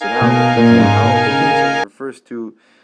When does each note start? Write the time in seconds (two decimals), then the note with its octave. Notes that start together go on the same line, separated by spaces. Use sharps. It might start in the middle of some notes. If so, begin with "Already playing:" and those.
Already playing: D#4 A#4 F5 G#5
0.21 B2
0.56 A#2
0.69 F#2
0.80 G#2
1.03 B2
1.26 C#3
1.40 D#3
1.49 C#3